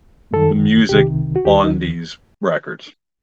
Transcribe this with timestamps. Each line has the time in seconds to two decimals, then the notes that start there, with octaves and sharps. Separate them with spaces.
0.33 F#2 D#3 A4
0.89 C2 C3 D#3 G4
1.36 F#4
1.44 D#2 D#3 G4
1.64 D#4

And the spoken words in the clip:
the music on these records.